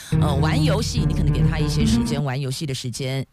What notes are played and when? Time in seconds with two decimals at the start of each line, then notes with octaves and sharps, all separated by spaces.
0.12 G1 F2 C3 D#3
0.24 F3
0.37 D#3
0.96 F1 D#2 D3
1.28 D3
1.39 D#3
1.59 D3
1.80 C2 A#2 A3
1.93 A#3
2.05 A3